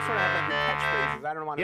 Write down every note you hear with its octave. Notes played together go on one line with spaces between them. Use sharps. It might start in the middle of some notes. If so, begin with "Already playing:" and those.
Already playing: G2 D3
C5 E5
D2 D3 A4 D5
C5 E5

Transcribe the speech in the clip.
sort of have like your catchphrases. I don't want to.